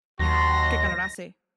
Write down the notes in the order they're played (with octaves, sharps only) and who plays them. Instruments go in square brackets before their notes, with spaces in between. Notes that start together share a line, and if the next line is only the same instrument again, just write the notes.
[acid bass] D#2 [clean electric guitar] F#3 [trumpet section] F#4 A5 C6 [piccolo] A#6